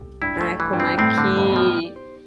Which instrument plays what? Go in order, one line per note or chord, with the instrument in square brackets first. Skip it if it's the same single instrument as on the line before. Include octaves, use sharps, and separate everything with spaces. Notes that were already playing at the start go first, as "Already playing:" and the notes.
[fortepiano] G2 [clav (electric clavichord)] E4
[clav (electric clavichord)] A3
E3
[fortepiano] G2
[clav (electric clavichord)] C4
[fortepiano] A2 [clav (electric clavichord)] C4
[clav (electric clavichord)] D3
F2
[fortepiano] B2
[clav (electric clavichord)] F3